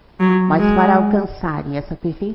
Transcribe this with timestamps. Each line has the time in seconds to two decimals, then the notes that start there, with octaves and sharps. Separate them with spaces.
0.20 F#3
0.59 G#3